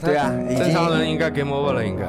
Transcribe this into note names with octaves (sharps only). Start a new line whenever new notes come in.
E2 B2 F#3 D#5
D#5
C#5 E5
E2 D#3 G#3 D#5
F#1 F#2 E3 C#5